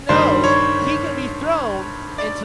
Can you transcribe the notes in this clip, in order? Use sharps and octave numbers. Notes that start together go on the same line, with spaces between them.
G2 D#3 G3 C5
C#5
D5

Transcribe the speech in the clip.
knows he can be thrown into